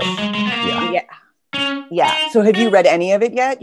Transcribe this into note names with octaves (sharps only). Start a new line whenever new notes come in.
F#3
G#3
G#3
B3
A#3
C#4
D#4
F#4